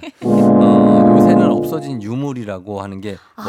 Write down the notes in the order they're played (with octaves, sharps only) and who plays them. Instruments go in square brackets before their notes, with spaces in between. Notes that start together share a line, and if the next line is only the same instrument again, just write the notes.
[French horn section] A#2 D3 G#3 B3 F4